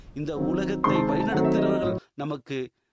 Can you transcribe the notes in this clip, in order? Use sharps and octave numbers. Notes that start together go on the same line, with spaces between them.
D#3 F#3 C4
C3 D#3 G#3 C4 C6
A5
A5
A5
D#3 F#3 A3 C4 F#5
E5
D#5
D#5
A2 F#3 C#5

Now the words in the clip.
இந்த உலகத்தை வழிநடத்துகிறவர்கள் நமக்கு